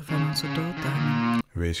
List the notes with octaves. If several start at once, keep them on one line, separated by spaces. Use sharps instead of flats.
C#3
C#3
D#3
A#2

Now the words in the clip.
van onze dood. Amen. Wees